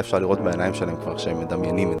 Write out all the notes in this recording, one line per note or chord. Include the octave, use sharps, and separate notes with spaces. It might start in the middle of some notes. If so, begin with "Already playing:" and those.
Already playing: A#2
G3
D2
G#2
A2 G3
D2
D3
D2
G#3
B3
D#3
D#3
G#2 G#3
D#3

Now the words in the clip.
אפשר לראות בעיניים שלהם כבר שהם מדמיינים את